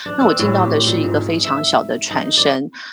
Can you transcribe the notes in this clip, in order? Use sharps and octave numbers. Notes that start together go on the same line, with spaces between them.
D4
C4
A2
G4
A#2
G#2
E5
D#4
D5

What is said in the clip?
那我进到的是一个非常小的船身，